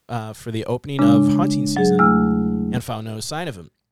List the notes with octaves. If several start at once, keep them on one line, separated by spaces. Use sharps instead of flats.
C#3 G#3 D4
F#3 G#4
E2 A3 E6 F6